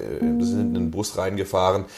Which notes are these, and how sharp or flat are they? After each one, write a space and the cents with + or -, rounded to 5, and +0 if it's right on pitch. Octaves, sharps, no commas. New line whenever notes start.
A#3 +25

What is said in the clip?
Äh, wir sind in den Bus reingefahren.